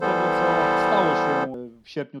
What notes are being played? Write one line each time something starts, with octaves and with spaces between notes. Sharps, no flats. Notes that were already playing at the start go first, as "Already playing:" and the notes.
E3 G3 B3 A4 C5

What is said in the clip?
tego, co stało się w sierpniu